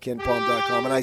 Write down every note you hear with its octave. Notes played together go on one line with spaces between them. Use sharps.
G4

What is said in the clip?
kenpom.com. And I